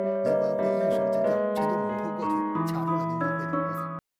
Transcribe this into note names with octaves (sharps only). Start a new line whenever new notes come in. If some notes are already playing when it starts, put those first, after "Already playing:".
Already playing: G3 C#5 E5
C#5
A#3 B4 D#5
G3 C#5 E5
C#5 E5
A#3
C#5
E5
G#3 B4 D#5
G#3 G5 A#5
G#4
D#4 A#5 C#6
E3 B5 D#6
E4 B5 D#6
C#4 E6 G#6
C#4 C#6 E6
D#6